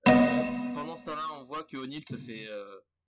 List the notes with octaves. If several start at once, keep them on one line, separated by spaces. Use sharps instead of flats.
B3 D#5